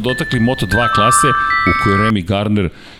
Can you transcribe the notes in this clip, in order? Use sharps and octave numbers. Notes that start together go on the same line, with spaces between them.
A6
G6
E6
D6
D6
E6
G6
B6
C#7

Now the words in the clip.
dotakli Moto2 klase u kojoj Remy Gardner